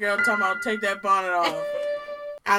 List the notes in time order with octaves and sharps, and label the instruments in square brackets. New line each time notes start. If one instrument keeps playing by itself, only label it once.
[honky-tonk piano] F6 B6
[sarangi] D5